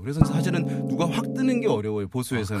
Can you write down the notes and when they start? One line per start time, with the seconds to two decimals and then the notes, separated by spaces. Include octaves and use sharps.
0.21 C#3 G3 A3 C4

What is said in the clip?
그래서 사실은 누가 확 뜨는 게 어려워요. 보수에서는.